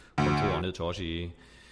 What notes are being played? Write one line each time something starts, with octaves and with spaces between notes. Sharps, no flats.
D2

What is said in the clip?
kontor og ned til os i,